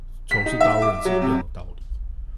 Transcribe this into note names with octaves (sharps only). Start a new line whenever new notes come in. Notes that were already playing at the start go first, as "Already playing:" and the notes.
B6
D#4
E5
D6
F#3
C3